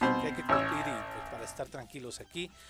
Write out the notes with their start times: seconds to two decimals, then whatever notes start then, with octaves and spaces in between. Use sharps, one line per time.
0.01 B2 C4
0.49 A1 C#5 E6